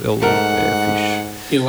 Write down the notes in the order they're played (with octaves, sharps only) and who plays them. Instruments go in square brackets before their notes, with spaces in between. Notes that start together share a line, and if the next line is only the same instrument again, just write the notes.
[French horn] G#2 [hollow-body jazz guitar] A3 A#4 [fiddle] F#5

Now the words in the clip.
Ele é fixe. Eu